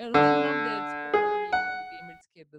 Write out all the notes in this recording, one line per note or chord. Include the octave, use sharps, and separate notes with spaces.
D3
G#4
F#5